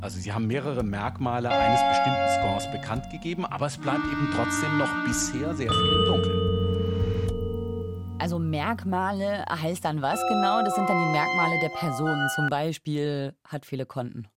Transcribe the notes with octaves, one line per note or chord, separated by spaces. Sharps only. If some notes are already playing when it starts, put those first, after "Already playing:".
C#4 F5
D4 D#4
F#2 F3 A3 A4 A#4 D#6 F#7
F4 C5 F#5 E6
C6
E5 G5 D#6
F#6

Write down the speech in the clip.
Also sie haben mehrere Merkmale eines bestimmten Scores bekannt gegeben, aber es bleibt eben trotzdem noch bisher sehr viel im Dunkeln. Also Merkmale heißt dann was genau? Das sind dann die Merkmale der Person. Zum Beispiel hat viele Konten.